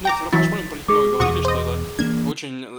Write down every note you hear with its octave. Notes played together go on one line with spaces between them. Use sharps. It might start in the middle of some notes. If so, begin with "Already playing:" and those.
G5 A#5 D6
E3 F#3 E4 A6 B6
G#3 G#4 D6
E2 B2 F#4 C#6 D#6
C5 D#5
E3 A#3 D4 G#6